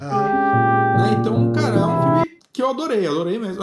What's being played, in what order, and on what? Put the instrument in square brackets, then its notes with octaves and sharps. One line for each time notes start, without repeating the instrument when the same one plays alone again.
[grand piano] G#3 [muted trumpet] G4
[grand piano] C#4
A#2
G#3
A#2
A#2
A#2
G#3
[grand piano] E3 [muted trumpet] E4
[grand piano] C3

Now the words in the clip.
Aham. Né? Então, cara, é um filme que eu adorei, adorei mesmo.